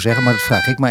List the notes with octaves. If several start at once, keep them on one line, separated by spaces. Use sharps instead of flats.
B4
G5